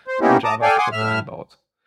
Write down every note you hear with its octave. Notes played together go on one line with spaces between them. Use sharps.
C5
A#3 B3 C#4 D#4 E4 G4
A5 A#5 D6 D#6
A4 D5 F5 G5 G#5
F#5 G#5 C6 D6 D#6
A2 E5 F6